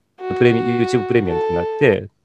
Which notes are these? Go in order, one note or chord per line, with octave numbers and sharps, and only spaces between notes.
F#4
A4